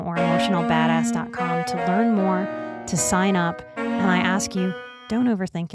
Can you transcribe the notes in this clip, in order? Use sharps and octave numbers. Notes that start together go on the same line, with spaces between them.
A#3 C#4
A#3
B3
A#3 C#4
A#2 F#3 B3 D#4
B3 D#4
A#3 C#4
B3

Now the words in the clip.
or emotionalbadass.com, to learn more, to sign up, and I ask you, don't overthink